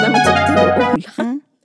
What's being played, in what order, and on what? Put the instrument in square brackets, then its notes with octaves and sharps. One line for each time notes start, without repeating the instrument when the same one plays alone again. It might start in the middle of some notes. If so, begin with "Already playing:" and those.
Already playing: [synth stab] D3 G#3 B3 F#5
G#5
F#2 D#5
F5
B3 D#5
B4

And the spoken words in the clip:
Nej men typ du och Ola.